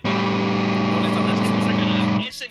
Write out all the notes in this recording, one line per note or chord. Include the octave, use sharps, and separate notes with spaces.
A2 G3